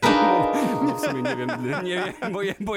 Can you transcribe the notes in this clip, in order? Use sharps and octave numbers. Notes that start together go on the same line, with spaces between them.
D4 D#4 F4 G#4 A#4 B4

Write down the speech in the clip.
bo, bo w sumie nie wiem, nie wiem, bo, bo